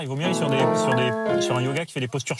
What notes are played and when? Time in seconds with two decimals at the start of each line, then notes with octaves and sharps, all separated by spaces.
0.24 B2 E3 A3
0.59 D#3 F3 A#4
0.92 G#6
1.26 G#3 F4